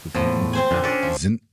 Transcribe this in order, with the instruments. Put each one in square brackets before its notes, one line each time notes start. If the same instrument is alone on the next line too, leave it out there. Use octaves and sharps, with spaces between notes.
[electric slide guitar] E2 A2 [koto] F3
[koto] C4 C5 G#5
[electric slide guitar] F2 D3 [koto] A#2
[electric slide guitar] C#4 [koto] D4 A4
[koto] F3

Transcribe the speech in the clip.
befinden, sind